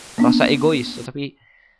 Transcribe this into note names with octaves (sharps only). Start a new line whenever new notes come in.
A#3 B3 D4